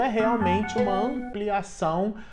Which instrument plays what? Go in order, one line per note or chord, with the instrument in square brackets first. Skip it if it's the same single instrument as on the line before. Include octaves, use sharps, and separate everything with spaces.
[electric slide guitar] A#3 B3
F#2 A5
F#5
[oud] B3